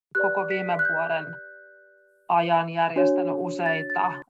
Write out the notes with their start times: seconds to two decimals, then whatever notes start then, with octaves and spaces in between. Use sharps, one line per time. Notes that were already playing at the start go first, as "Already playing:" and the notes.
0.15 G4 B4 D5 F#6
0.51 B6
0.79 F#6
0.85 G6
2.96 D4 F#4 C#5
3.66 A6
3.90 A6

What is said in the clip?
koko viime vuoden ajan järjestänyt useita